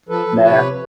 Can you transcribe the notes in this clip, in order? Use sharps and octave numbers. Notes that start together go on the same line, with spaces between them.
F3 A4 B4
F3
C3 B4 C#5